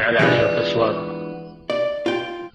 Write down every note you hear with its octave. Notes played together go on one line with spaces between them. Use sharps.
E3 G#3 A#3 B3 D4 F4
D5
F4 G5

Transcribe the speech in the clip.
على عشرة أصوات.